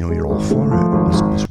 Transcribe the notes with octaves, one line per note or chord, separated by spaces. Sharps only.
G#3
G#1
A3
F3
G#1
G#1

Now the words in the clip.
know, you're all for it, this, this